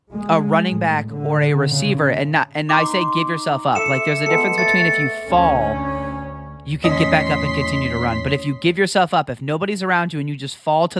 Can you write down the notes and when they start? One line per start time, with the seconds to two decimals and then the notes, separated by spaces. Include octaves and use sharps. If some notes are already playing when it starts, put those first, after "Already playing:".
0.13 G#3
0.69 A2
1.08 D3
1.69 C#3
2.69 D#4 C6 D6
3.75 A4 E5 C#7 E7
4.26 G#3 B3 A4 C#7
4.58 A3 A6 C#7
5.27 D2 C#4
6.84 E2 A2 C#4 D#5 C6 B6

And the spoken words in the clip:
a running back or a receiver and not and I say give yourself up. Like there's a difference between if you fall, you can get back up and continue to run. But if you give yourself up, if nobody's around you and you just fall to